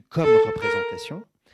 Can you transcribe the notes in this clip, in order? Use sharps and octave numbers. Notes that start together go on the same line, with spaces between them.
A4
A#4